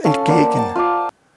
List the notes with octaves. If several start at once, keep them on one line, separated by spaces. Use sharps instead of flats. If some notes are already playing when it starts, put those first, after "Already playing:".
C#4 A4 F5
A#3 C5 D5 F#5
G5 A5
F4 C5 F5 D6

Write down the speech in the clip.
entgegen